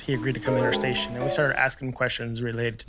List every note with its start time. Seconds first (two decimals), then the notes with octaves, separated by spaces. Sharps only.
0.14 D#4
0.45 D4 G#4 A4 C5 D#5 A#5
0.59 C#4 F#4 A4 A#4 A5
0.71 G#3 F#4 G5 B5
0.97 E5 B5
1.20 F4 C#5 D5 E5 F#5